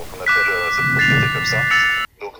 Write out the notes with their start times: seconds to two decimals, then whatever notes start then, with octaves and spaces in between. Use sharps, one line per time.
0.26 D6 F#6 B6
0.99 A6 C7 F7
1.70 E6 A6 C#7 F7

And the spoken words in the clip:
qu'on appelle euh, cette propriété comme ça. Donc